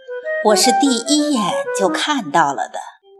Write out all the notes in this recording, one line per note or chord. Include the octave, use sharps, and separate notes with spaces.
B4
D#5
F#4
G5
A#4
E5
D5
C6
C#5
B4
D#4